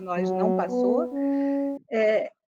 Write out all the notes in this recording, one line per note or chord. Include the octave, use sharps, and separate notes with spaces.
F#3
B3
C#4